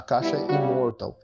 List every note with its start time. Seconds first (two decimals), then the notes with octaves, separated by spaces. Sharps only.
0.19 B2 G3 E4
0.48 C#3 G3 F#4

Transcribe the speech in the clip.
caixa Immortal.